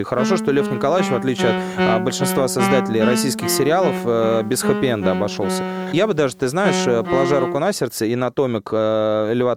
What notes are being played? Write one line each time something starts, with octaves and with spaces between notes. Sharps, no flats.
A3
G#3
G3
F#3
F#3
F#3
G3
A3
F3
F#3
G3
G#3
F#3
F#3
F#3
F3